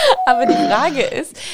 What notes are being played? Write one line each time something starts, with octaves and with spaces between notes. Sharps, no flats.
C5
F#5
F5